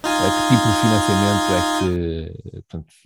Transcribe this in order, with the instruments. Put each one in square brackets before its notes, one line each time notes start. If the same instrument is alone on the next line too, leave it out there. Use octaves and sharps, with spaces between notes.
[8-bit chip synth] D#4 F4 G#5